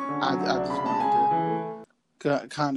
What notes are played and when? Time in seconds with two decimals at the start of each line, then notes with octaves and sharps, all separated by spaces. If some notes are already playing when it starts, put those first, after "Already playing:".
Already playing: C#4 C#6
0.09 D3
0.24 F#3
0.39 D2
0.55 D4
0.70 C#3 B5
0.85 G#3 A5
1.00 C#3 G#5
1.16 C#3
1.31 E3
1.46 A3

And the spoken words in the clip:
I I just wanted to kind